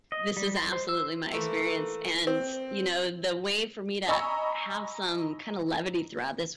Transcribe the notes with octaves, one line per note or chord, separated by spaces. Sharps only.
D#5
G3
C6
C5
E6
E3 A3 A#3 B5
C4
D#5 G#5 A#5 B5 C#6 E6